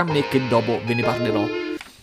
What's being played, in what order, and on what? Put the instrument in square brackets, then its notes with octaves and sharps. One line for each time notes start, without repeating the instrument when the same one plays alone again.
[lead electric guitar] G#4 C5 [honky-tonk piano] A#4 A#5
[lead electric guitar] G#5
[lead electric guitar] F4 [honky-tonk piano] A4 D#5
[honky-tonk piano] D#4 A4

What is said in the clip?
a me che dopo ve ne parlerò.